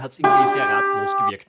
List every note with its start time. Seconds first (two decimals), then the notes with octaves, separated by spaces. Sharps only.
0.24 G4